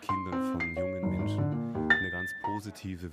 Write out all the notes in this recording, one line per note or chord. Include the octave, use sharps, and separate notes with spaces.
C6
C4
C7
C#5
F#1
G#1
D3
A#2
D#2
A6
A#5